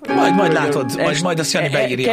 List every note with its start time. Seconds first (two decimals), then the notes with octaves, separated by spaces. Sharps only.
0.08 C#4 G4 G#5